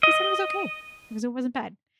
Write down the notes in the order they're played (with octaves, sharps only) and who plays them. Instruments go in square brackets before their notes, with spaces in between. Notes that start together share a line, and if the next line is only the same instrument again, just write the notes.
[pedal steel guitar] D#5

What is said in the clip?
He said it was okay because it wasn't bad.